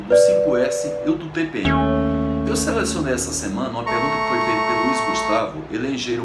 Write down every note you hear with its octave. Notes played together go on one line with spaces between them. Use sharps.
B4 D5
D#2 A3 C#4
A3 A#5 C#6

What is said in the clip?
do 5S e do TPM. Eu selecionei essa semana uma pergunta que foi feita pelo Luiz Gustavo, ele é engenheiro